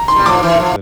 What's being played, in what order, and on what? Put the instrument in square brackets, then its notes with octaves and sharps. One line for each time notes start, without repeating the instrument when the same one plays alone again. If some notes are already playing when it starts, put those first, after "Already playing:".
Already playing: [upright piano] A#5
C6
[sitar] G3
[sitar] F3 [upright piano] D6
[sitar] E3
F3